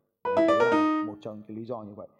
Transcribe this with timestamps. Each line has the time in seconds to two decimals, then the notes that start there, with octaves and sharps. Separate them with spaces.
0.25 B4
0.37 E4
0.48 D5
0.60 A#4
0.72 D#4